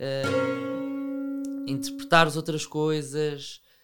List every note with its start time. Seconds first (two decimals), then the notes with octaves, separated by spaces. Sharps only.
0.24 C#4 A#4 C5